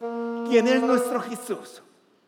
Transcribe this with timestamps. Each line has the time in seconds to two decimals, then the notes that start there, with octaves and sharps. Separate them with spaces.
0.03 A#3
0.82 A#3
0.88 B3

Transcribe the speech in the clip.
quién es nuestro Jesús,